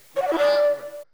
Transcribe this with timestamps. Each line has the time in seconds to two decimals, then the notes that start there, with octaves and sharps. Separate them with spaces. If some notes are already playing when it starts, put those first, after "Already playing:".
0.16 C#5
0.22 F#5
0.27 D5
0.33 E4
0.38 D5